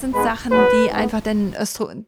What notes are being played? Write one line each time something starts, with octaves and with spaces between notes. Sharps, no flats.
G#2 G#3 B3 B4
G#2 F#3 B3 B4
G#2 G#3 B3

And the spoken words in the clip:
sind Sachen, die einfach den Östro